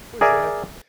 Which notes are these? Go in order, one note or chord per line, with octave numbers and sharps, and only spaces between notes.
G#4 A#4 D5 E5 G#5